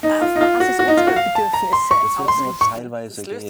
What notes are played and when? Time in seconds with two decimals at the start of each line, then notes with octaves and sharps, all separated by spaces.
0.03 D#4
0.22 F4
0.36 D#4
0.41 F4
0.60 F#4
0.79 F#4
0.88 D#4
0.97 F4
1.07 F#4
1.16 F5
1.35 A5
1.53 A#5
1.73 C6
1.91 C#6
2.28 C6
2.61 C#6